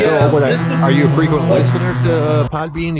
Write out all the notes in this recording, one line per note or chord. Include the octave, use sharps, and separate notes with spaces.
B2
E3
C#3
E3
E3
B2
B2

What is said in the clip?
so, what, this is- are you a frequent oh. listener to uh, Podbean?